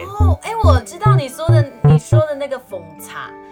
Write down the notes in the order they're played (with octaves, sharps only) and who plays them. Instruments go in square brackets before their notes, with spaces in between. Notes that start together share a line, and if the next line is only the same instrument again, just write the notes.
[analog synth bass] F2
F2
C3
A#2
D3
D#3
A#2